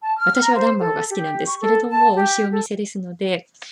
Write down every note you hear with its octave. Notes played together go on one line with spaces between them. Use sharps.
A5
F6
A#5
C5
A4
G4
C#6
A4
A5
G4
A4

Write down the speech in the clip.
私はダンバオが好きなんですけれども美味しいお店ですので